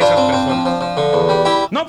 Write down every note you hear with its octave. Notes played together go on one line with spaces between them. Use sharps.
G2 D4 F4
C4
C4
F3
F3
F3
D3
E2
G3
E4 G4